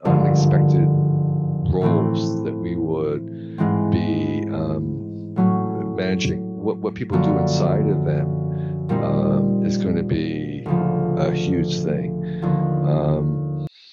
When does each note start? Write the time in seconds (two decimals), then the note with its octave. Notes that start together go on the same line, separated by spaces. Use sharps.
0.05 G#1 G2 D3 F3
1.81 A2 E3 A3 C4
3.58 G#2 E3 G#3 C4
5.36 A2 F#3 A3 C#4
7.12 F#2 D3 F3 A#3
8.89 A#2 G3 C4 D#4
10.66 D2 C#3 F3
12.42 D#2 D3 F3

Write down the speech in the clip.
unexpected roles that we would be um, managing what what people do inside of them um, is going to be a huge thing. Um,